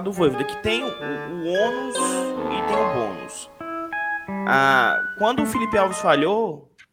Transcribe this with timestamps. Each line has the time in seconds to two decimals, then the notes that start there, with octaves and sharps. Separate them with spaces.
0.16 G3
0.34 G#4
0.65 F4
0.81 D5
1.00 D3
1.55 G#4 B4 G#6
1.95 F#3 C4 D#4 C5
2.36 D#2 B3 A4
2.73 C#5 D#5 G#5 C6
3.61 E4
3.93 G#5
4.28 G3
4.72 F#6
5.38 A3
5.55 C6
5.73 A4
5.91 D#5